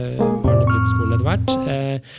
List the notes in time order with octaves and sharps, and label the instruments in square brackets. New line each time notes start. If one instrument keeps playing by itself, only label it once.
[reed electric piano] G#3 A#3 G#4
[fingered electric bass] F2 A2 C4 [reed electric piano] C3 D5
[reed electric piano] C#6 F6
C4